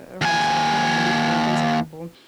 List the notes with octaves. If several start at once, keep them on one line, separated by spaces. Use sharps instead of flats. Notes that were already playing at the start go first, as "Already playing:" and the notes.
D#2 G#5